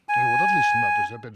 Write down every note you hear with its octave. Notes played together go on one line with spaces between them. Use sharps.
G#5